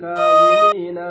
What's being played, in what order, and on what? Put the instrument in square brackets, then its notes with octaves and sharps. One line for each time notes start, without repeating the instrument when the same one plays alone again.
[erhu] D#5